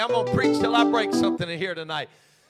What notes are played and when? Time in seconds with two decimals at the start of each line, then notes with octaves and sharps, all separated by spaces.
0.09 B2 B4
0.27 G4
0.44 D4 A4
0.60 G4
0.78 D4 G4
0.96 G4
1.13 B3 E4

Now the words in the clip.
I'm going to preach till I break something in here tonight.